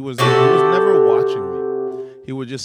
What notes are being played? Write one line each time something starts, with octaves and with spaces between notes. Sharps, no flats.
C3 F#4 G4 A4